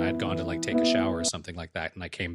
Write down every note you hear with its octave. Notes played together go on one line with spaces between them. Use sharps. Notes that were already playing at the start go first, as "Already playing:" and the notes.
Already playing: E3 B3 E4
E3
B3 E4